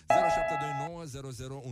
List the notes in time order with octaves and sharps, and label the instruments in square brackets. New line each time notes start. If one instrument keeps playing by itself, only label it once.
[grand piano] E5 G#5